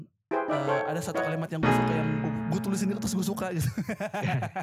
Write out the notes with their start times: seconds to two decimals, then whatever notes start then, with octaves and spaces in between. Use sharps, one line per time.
0.31 E4 G4 G#4 B4 C5 G5
0.48 D#4 D5 E5 B5
0.67 A4 C5 C#5 G5
1.15 E4 B4 C#5 D#5 F#5
1.63 B1 B2 A3 G#4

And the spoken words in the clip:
eh, ada satu kalimat yang gue suka yang gue tulis sendiri terus gue suka gitu